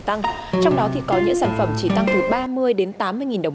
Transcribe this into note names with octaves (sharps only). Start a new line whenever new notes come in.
A#5
F#3
C3
F4
A2
G3
C5